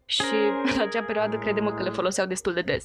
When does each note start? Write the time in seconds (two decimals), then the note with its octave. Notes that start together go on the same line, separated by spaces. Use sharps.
0.20 C#4 G#4 A#4 C5
1.19 A2 G#3